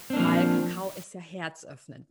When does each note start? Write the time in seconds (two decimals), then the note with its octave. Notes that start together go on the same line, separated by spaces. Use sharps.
0.10 C4
0.13 D4
0.16 A#3
0.19 F3